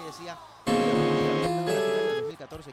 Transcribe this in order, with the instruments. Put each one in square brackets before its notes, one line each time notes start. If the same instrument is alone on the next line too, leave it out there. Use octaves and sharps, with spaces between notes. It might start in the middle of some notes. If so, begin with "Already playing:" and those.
[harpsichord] B2 A#3 A4 [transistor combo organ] D#3 C4 C#4 [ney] G#4
[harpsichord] A#2 D3
E3 F4
[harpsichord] F#3 G3 E5 [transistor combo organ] G#4 [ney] A4